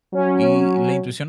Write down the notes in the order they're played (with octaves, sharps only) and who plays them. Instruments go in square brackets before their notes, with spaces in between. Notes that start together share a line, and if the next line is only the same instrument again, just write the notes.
[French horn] F#3 [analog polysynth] C#4